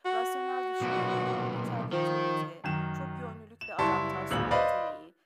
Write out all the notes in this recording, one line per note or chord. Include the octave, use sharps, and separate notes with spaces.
F#4
B1 A#2
D#3 F3
F#2 D#3 E7
E7
F#1 G3 E4 A5 C6 C#6
D1 G#1 A#2 C#3 E6 F#7
B4 C5 D5 D#5 F5